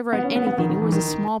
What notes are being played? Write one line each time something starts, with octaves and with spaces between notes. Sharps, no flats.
B3
C#4
B3
B3
D#3
D#3
E3
D#3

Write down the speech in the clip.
wrote anything. It was a small